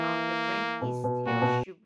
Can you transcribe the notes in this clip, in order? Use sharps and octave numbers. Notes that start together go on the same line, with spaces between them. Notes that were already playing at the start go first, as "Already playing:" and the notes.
Already playing: E3 A#3
B2
B2
A#2 F#4
B2